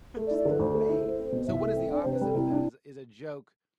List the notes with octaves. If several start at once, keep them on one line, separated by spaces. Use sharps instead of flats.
A3
D5
E4
D5
D3 B4
D2 C5
A3
E4
A3
C4
B2
C2 E5
A3
C4
D4 D5
C3 C5
B4
G3 A4
C3 E4
D4